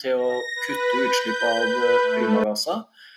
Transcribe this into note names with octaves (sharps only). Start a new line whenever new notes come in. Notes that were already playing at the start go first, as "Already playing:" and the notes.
A#6
B4
G6
B4
A3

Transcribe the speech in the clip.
til å kutte utslipp av eh, klimagasser.